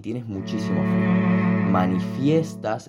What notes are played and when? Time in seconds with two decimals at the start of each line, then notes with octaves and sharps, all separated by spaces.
0.38 A2 F#3